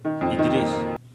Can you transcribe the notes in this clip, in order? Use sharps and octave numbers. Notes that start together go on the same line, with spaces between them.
D#3
F2
D#3
A#3
A#3